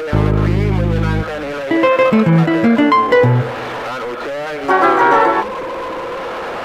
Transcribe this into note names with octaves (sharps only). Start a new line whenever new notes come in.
G#1
E4
C5
C5
A3
E3
E4
A#3
D4
C6
B4
B2
F#3 C#4 F#4
E4 G4
F#4 A#4 C#5
C#4 A4 E5 A5
E4